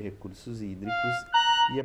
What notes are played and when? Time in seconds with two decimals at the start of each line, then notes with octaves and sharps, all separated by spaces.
0.87 F5
1.34 A#5 F#6